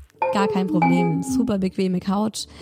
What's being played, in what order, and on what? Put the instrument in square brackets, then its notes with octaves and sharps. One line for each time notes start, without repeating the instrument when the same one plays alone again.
[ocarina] C5 [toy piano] A5
[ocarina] A4
G#4
D#4
[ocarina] C4 [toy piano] G#5
[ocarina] G#4
C#4
C4